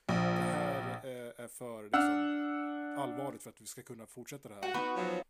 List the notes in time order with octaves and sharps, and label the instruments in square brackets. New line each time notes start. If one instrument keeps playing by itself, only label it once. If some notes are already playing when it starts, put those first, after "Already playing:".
[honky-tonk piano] A#1 [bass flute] F3
[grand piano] D4 F#5 E6 F6
[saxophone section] F#4 [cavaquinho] F#5
[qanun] B3 D#4 [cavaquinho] B4 C#6
[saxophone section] F3 F#3